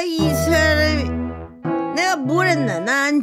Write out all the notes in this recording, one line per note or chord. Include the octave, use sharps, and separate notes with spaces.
E2 D#3 G3 E5
B3
E3 C4 C#4
C#3 E4